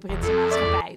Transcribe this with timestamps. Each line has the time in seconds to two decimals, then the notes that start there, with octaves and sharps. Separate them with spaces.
0.09 E1
0.23 F2 A4
0.51 A3 D5
0.65 E2